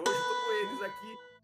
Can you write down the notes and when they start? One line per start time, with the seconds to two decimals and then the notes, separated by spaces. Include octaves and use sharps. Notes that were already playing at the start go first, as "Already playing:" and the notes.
0.06 B4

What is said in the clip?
Hoje eu tô com eles aqui.